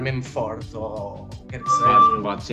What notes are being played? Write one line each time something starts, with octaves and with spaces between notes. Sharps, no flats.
D6